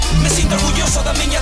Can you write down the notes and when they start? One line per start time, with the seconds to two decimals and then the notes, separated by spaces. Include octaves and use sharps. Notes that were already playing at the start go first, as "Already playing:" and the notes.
0.11 D#3
0.43 G#3
0.50 G3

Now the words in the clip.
Me sinto orgulloso da miña